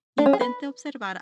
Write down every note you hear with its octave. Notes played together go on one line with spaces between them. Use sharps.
D4
C#4
G#4
B4